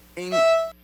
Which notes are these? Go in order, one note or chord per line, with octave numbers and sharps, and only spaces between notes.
E5